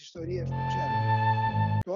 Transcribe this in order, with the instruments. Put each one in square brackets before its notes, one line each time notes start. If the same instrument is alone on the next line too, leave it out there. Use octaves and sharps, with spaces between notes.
[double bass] F1
[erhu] A5
[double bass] A2
G#1